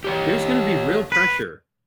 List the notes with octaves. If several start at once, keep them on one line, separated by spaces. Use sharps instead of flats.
G4 C#5 G5
B4